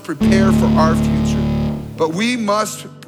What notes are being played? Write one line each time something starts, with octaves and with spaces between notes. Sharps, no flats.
D1 G1 A3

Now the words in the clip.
prepare for our future. But we must